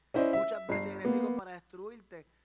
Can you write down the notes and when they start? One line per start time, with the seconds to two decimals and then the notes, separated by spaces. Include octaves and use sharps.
0.14 C#4 E4 C5 D5 D#5
0.33 E5
0.69 G1 C7
1.05 A#3 B3